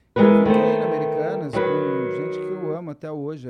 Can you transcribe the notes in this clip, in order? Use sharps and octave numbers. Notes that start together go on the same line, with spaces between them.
E3 G#3 B3 A#4 B4
D#3 A3 B3 C5
D#3 F#3 B4